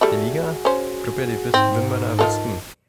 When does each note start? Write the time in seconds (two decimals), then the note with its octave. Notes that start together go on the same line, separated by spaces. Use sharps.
0.01 G3 A3 E4 F#4 G#4
0.65 C#4 C5
1.54 G#2 C4
2.19 D#3 F4 A4